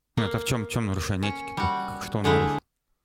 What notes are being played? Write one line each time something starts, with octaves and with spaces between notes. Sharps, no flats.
A#3
C#4
G3 F#4
D3 G#3 A3 E4